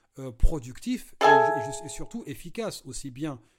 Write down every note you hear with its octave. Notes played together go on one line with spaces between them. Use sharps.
G#4 A4 E5 G#5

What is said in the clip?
euh, productif et, surtout efficace, aussi bien